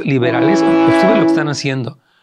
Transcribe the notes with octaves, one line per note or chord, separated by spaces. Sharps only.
E3 C#4 E4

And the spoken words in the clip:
liberales, observe lo que están haciendo.